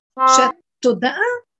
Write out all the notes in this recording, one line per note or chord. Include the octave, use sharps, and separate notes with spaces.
C4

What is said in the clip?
שהתודעה